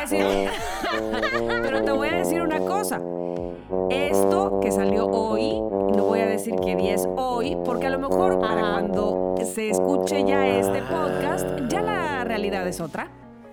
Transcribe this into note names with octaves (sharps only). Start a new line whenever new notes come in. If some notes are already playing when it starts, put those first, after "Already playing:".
G2
A2
A#2
A2
F2
F#2
F2
F#2
G2
G2
A2
G2
F#2
F2
F#2
F2
F#2
F#2
G2
F#2
F2
F#2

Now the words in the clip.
decir, pero te voy a decir una cosa. Esto que salió hoy, no voy a decir qué día es hoy, porque a lo mejor para cuando se escuche ya este Ah. podcast, ya la realidad es otra.